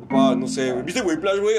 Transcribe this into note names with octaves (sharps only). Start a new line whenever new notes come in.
E3 A3 C4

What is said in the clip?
papá, no sé. ¿viste Whiplash, güey?